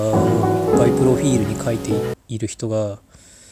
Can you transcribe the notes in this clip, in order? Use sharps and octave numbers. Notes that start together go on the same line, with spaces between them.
G#1 F#2 E3 F#4
F#4
A4
C#2 C#3 F#3 B3 G#4
C#2 C#3 F#3
B2 G#3 B3 A4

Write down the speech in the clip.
をいっぱいプロフィールに書いている人が、